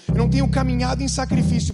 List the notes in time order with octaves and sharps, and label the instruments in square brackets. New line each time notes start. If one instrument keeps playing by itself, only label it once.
[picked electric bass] C2 C3 E3 G3
F1 E2 D3 E3 G3